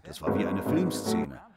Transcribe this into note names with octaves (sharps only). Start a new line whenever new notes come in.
G#1 G#2 F#3 B3
G#1 G#2 F#3 B3
A2 F#3 A3